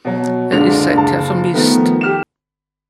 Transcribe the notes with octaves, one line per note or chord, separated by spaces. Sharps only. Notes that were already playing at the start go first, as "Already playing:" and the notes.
B2 F#3
F#1 C#2 D3 D4 F7
F#1 A5
D#3 F3 A3 B3
G4 F6 E7